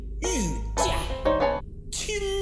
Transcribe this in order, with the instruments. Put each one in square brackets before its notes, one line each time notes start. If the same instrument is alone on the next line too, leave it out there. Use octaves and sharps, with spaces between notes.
[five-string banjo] A#4
A4 B4 C#5 E5 G#5
C4
G3 D#4 C5 C#5
B3 G#4 C#5 G#5 A5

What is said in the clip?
御驾亲